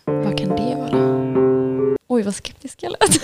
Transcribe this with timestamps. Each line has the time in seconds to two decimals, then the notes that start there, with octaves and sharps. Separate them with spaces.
0.07 D3 C5
0.50 D3 F5
0.93 C3 G4
1.35 C3 G4
1.79 G#4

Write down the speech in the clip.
Vad kan det vara? Oj, vad skeptisk jag lät.